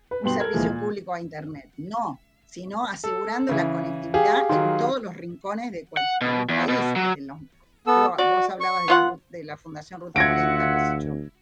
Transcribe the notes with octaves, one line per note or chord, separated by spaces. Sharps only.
B4
G2 B2 B3 G5 C6 F#7
A4 A#4 G#6
D2 A#2 E3 F3 G#3 A#3
A#2
A4
C#3 E3
G4 G#4 F5
D#3 F#3 F5 C6
F#5
B2
E2
B2
F#3
B3 A4 E6
F#4 D5
C#6
B3 F4 F#5
D2 F4 E5 F#5 G#6 A#6 D7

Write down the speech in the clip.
un servicio público a Internet, no, sino asegurando la conectividad en todos los rincones de, un país. Desde los, yo, vos hablabas de la, de la Fundación Ruta 40, que yo,